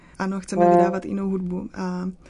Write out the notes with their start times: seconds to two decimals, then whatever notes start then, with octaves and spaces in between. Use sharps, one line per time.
0.58 F3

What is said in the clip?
ano, chceme vydávat jinou hudbu a